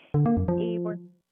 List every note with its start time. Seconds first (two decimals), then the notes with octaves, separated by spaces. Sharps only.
0.14 D3
0.26 A#3
0.37 F#2
0.48 F3